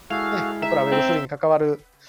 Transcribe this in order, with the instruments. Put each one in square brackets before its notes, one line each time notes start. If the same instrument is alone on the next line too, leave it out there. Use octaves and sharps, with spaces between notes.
[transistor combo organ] G#3 E4 [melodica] F#4 G#4 A4 [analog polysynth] F5
[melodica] D#4 [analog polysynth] E5
[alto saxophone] C4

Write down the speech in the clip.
ね、僕ら Web3 に関わる、